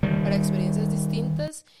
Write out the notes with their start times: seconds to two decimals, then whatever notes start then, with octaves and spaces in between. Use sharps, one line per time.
0.03 D#3 G3